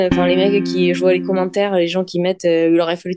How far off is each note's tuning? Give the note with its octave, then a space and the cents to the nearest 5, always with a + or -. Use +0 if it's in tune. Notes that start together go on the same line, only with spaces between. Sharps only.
F3 +0 C4 +30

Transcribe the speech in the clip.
Enfin, les mecs qui, je vois les commentaires, les gens qui mettent, il aurait fallu